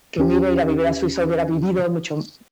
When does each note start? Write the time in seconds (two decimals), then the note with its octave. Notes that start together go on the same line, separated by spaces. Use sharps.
0.18 D#2 C#4 G4